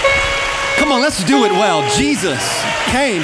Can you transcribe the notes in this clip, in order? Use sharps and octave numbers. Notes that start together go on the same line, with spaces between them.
C#5
G#4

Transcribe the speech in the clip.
Come on, let's do it well. Jesus came.